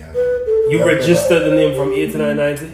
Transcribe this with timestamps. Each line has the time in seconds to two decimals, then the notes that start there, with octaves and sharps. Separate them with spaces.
0.15 B4
0.46 A4
0.62 A4
0.78 C5
1.10 C5
1.18 D5
1.26 C5
1.42 D5
1.46 C5
1.74 G4
2.05 A3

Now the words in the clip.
And You never- registered the name from 8990?